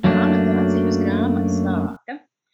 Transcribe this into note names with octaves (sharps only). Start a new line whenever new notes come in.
F#2 F#3 A3 A#3 C4 D4